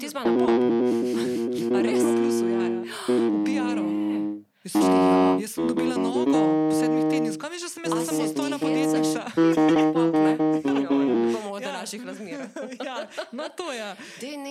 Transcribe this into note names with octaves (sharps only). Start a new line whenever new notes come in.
A#2
B2
A#2
B2
A#2
B2
A#2
B2
A#2
B2
A#2
B2
A#2
B2
A#2
B2
A#2
B2
A#2
G#2
G#2
F#2
E2
E2
F#2
B2
C#3
D#3
E3
D#3
C#3
D#3
E3
D#3
E3
D#3
E3
D#3
D#3
C#3
C#3
B2
A#2